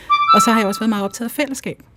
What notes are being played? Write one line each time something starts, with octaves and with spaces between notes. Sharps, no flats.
D6
E6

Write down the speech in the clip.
Og så har jeg også været meget optaget af fællesskab.